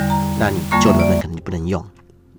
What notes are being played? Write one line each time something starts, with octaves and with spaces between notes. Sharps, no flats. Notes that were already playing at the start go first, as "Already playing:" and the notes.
Already playing: E2 D3 G3
A#5
F2 D3 G3 A#3 C#6
E5
D5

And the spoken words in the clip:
那你旧的版本可能就不能用。